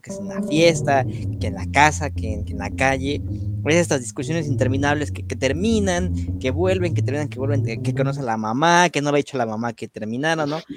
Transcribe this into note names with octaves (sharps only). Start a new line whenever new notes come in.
G3
G3
G#3
G3
D#3
D3
B2
A#2
G#2
F#2
F2
F2
F2
E2
F2
F2
F2
G2
F#2
G#2
B2
A#2
A2
G#2
G2
F#2
F2
F2
E2
F2
F#2
G#2
A2
A2
B2
C3
C#3